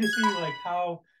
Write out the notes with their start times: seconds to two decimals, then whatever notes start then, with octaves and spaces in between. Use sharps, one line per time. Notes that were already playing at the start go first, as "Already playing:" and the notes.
0.02 G#6
0.13 F#6
0.23 B5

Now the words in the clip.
to see like how